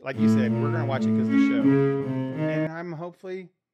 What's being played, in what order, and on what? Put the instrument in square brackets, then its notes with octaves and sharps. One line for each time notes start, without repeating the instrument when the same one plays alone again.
[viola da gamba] A2
A#2
A2
C#4
C#3
C3
D#3